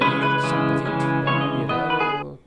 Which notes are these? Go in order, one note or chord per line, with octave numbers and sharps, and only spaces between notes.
C#3 E3 G#3 C#4 B4
B4
C#3 E3 G#3 C#4
C#3 E3 G#3 C#4
C#3 E3 G#3 C#4 C#5
D#5
E3 B3 D#5
B4
G#4